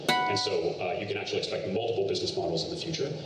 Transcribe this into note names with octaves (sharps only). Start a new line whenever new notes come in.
F#5 B5